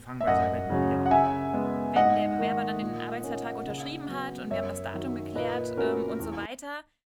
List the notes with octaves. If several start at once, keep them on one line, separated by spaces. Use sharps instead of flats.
E5
F#2 D#5 F#5
C#3 F#3 C#4
F#5
C#3 E5 G#5
G#3 B3
G#2 D#5 F#5
D#3 A#3
A#2
A#3 C#4
C#3
F#3 B3
F#2 C#5 E5
D#3 F#3
A#2 B4 D#5
A#3 C#4 F#4 A#4
E2